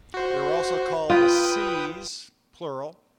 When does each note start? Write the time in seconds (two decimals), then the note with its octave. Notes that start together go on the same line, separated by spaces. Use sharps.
0.14 F#4 C5
1.10 F4 B4 G5 D#6